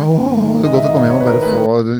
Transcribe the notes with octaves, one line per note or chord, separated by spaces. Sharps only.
G#1
D#3
G#3 D#5
E5
D#5
G#2
G#1 C#5
B4
A#4
D#3 B4
B4